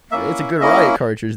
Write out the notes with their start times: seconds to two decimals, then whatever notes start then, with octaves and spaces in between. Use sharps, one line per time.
0.11 A#3 C#4 E4 E5
0.60 A#3 C#4 E4 D#5